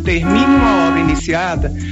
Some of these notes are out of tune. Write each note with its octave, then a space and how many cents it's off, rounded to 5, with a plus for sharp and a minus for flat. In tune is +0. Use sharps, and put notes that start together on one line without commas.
C#4 +0 F#4 -35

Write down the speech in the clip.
termine uma obra iniciada